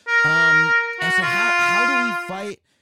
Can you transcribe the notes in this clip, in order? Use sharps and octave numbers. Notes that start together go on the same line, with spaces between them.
A#4
F#4
F4